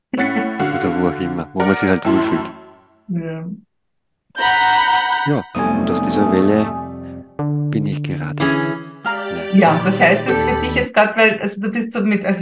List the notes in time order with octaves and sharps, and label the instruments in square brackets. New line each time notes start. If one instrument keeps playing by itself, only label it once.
[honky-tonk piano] A2 C#4 F#5 A6 B6 C#7
D3 F#4 F5 F#5
A#4 D5 F#5
F#2 A2 E3 E4 A5 C6
[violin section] F#5 A#5 B5 G6
[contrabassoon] B1 [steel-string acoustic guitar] F2 C3 G3 [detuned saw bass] A3 [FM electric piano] G#5 D#6
[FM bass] D3
[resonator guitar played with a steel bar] E3 C#4 G#4
[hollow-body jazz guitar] G#3 F5 A#5 [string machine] G4 D5
[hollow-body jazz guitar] A#2 D#3 G3
[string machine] D#2 B5 [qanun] G4 A4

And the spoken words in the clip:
Oder wo auch immer, wo man sich halt wohlfühlt. Ja. Ja, und auf dieser Welle bin ich gerade. Ja. Ja, das heißt jetzt für dich jetzt gerade, weil also du bist so mit als